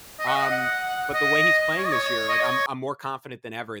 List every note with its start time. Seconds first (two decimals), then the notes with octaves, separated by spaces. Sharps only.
0.19 D#5
0.28 F#5
0.36 D#5
0.51 F#5
1.14 D#5
1.78 C#5
1.86 D#5
1.93 C#5
2.29 D#5
2.41 C#5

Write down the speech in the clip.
Um, but the way he's playing this year, like I'm I'm more confident than ever